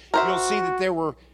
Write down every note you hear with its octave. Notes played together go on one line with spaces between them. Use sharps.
F#4 A#4 C5 E5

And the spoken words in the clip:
you'll see that there were